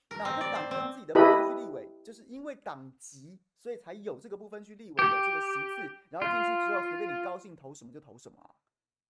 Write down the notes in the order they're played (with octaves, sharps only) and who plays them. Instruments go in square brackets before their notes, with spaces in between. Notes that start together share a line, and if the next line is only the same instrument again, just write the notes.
[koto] A#4
C4
D5
C5
C4
[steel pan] E4 G4 A4 B4 D#5 B5
[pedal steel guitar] G4
F4